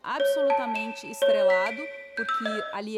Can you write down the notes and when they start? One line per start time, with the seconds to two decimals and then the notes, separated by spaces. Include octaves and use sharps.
0.20 C#5
0.50 A5
0.76 E7
1.22 C#5
1.50 B6
1.66 D7
2.17 G6
2.29 E6
2.46 D#5